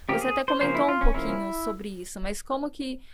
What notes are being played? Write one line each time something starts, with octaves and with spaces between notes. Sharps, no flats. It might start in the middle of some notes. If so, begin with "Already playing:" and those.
C#3 F3 A#3 C#4 G4
G#4
C5
C#3 F3 A#3 C#4 C5
E4
F4
C#4
C#3 F3 A#3 C#4 E4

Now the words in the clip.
Você até comentou um pouquinho sobre isso, mas como que